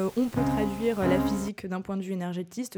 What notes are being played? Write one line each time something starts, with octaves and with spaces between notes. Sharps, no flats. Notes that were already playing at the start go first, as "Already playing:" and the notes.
C#2 C#3 G#3 C4
C#2 C#3 G#3 C4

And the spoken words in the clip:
on peut traduire la physique d'un point de vue énergétiste.